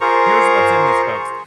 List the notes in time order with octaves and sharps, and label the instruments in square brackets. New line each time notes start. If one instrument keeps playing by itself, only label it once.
[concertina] F4 G#4 A#4 C5 A#5 C#6